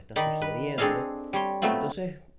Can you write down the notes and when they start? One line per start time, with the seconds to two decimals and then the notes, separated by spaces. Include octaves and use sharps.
0.16 D#3 D#4 D5 B5
0.41 B4
0.78 C4 D4 G#4 A4 D#5 F5
1.33 G3 C#5 C6
1.62 F#3 A3 B3 C4 F4